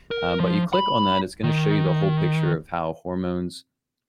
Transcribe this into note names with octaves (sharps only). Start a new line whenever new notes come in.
A#4
F3
B5
D#3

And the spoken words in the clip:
Um, but you click on that, it's going to show you the whole picture of how hormones